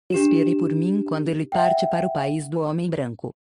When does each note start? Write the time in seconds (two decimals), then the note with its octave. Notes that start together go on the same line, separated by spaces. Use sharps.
0.12 D4 G4 E7
1.52 E5 F#5 G5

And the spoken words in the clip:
Espere por mim quando ele parte para o país do homem branco.